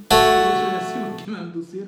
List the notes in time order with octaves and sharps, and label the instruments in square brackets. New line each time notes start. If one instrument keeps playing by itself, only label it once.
[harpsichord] A3 F#4 C#5